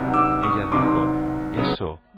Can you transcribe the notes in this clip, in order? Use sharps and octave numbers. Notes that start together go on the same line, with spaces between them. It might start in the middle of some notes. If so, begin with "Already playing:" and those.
Already playing: C2 C3 D#3 F#3 B3
D6 E6
C#6 D#6
C2 C3 D#3 F#3 B3 C6 D6
C#3 F#3 B3